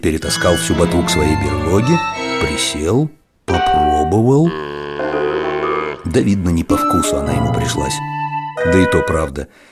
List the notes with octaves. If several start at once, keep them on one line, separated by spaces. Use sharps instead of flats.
A2 E3 F#6 G#6
F3 F#3 G#3 D#4 E4
G1 B2 F4 A5 C7
F#2 D4 C#5
A5 E6 A#6
C2 C4 E4 A#4 E5 C#7
G4 F#5
C#4 D#4 C5 E5 F#5 C6
D4 F4 F#4 A4 C5
E4 F#4 A#4
F#4 E5 G5 B5 C#6
E4 A4 B4 C6 D6 D#6
D4 E6
G#4 D#5
F1 A#2 B5
D3 A5
B4 D#5 F#6 G6 A#6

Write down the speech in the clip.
перетаскал всю ботву к своей берлоге, присел, попробовал. Да, видно, не по вкусу она ему пришлась. Да и то правда.